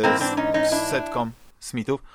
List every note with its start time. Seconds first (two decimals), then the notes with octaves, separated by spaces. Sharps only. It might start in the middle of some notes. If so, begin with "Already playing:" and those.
0.03 G#2 E3 A#3 C4
0.21 C4 D4
0.37 C#4 D#4
0.54 C#4 D#4
0.72 D4 E4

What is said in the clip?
z, z setką Smithów?